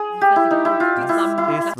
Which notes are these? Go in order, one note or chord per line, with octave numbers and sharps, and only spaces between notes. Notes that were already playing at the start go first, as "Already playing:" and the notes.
Already playing: G#4
G4
E4
D#4
E4
F4
E4
E4